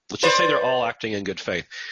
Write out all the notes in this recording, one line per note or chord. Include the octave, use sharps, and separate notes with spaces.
B4 C5 D5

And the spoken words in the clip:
Let's just say they're all acting in good faith.